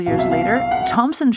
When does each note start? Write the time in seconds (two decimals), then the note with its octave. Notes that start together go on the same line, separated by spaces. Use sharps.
0.06 C2 B2 F#3 F5
0.19 E5
0.31 F5
0.56 F5
0.71 F#5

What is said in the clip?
years later, Thompson's